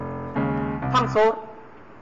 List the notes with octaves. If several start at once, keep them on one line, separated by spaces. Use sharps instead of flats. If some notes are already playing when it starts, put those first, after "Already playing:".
Already playing: F1
D#2 C#3 G#3
C2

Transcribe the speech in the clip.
ถ้ำโซด